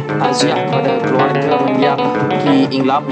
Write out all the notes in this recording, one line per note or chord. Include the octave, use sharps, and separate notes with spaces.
G#2
B3 G#4
B2
F#3
A#3
A#3
G#2
C#3 F#4
C#3
B3
G#3
B3
B3
G#2
F#3
D#3 E4